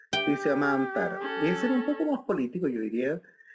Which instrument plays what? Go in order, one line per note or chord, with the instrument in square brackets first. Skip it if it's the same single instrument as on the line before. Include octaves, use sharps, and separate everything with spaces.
[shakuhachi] G4 [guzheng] G5
[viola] C#4 A4